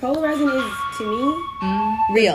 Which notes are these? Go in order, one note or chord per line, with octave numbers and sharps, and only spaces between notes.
D6
D6
F6
C#6
A5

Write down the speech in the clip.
Polarizing is to me mm, Real.